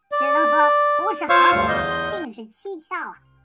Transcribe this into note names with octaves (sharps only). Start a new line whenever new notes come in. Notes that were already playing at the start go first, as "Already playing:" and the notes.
D5
F4 C5 C#5 F5 C#6 E6
D2 G2
E2 D#5 G6